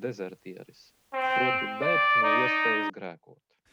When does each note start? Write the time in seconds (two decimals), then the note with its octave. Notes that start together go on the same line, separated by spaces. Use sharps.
1.14 C4
1.82 D5
2.23 D#4